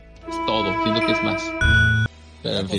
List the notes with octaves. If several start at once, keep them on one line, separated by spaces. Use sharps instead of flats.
E4
D7
E2 A2 F#6